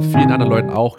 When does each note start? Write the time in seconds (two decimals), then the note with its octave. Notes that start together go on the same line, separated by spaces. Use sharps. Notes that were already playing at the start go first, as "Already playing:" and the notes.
Already playing: D#3
0.14 C3 G#5
0.41 G3